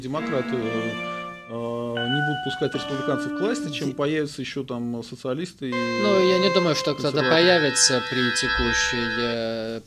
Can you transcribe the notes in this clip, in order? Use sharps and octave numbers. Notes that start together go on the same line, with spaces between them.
G#3 A#3 E4
F3 D5
F#5
D4
C5
B4 A5 E6 G6 G#6 A#6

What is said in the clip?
демократы э, не будут пускать республиканцев к власти, чем появятся еще там социалисты. И ну, я не думаю, что кто-то появится при текущей, э,